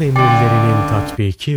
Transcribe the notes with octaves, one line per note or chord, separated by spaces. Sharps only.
C#2 D3 D5 G5 C6 D6